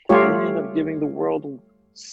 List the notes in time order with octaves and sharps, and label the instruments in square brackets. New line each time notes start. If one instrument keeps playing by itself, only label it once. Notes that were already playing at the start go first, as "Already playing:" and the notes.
[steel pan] G3 A3 F4 G4 C#5